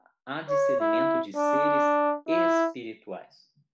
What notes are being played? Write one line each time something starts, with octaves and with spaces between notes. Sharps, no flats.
C#5
E4
D4
E4